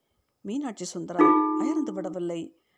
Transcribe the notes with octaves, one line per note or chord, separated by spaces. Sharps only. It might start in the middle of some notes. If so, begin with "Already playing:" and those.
D#4 F4 G#4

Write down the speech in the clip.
மீனாட்சி சுந்தரம் அயர்ந்து விடவில்லை.